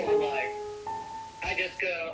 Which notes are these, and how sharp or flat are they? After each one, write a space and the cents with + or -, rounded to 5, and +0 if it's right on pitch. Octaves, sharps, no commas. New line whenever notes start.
G#4 +10
A5 +20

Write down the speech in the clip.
more like I just go.